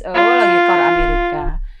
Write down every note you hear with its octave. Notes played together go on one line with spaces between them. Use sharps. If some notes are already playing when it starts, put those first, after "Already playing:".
F4